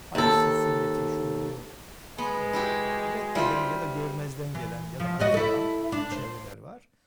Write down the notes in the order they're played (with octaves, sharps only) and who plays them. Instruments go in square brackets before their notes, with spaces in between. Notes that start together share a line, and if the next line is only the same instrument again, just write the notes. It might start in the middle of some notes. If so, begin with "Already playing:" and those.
[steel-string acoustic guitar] D#2 A4
[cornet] G#3 [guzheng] B3
[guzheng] E4 F#4 G4
[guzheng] G3 C5 [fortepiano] E4 F4
[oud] E3
F3
G3 F#4 D#5
E4 A4
D4
C5